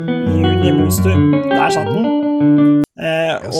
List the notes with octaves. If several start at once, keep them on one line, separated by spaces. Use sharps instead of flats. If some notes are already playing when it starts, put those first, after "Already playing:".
Already playing: E3
B3
F#2
F#4
D3
F#2
F#2
D3
C#4
G4
G4
A#4
D4
D4
D3
D4